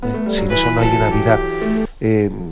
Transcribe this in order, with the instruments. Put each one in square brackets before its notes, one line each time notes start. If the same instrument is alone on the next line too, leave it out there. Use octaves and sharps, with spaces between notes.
[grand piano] B3
A3
G3
F#3
[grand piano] E3 [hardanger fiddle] B4
[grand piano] F#3 [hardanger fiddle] A4
[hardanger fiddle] G4
[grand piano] A3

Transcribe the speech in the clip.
¿eh? Sin eso no hay una vida eh,